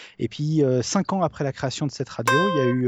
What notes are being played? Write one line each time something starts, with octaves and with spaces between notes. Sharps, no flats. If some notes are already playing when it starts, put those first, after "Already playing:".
C5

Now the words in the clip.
Et puis euh, cinq ans après la création de cette radio, il y a eu